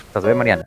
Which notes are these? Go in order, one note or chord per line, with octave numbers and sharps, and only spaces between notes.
F#3 C#5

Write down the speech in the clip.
Estás a ver, Mariana?